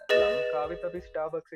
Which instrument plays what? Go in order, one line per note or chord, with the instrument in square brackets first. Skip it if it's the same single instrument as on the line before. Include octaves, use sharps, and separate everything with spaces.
[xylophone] G#4 B4 D#5 A6 E7